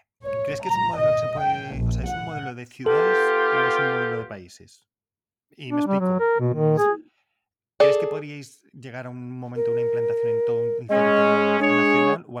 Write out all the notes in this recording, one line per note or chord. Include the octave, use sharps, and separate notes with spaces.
C#5
A#5
D#5
G5
A#1
F#5
B3 F4 G4 A4
D4
G3
F#3
A#4
B2
D#3
G#4
G#4 A4 D5
A#4
G#3 C#4 D#5
G#3 D4 G#4 C#5